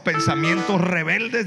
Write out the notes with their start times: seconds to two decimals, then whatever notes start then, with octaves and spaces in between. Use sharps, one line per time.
0.14 E4 A4
0.43 D5 D#5
0.56 B3 D4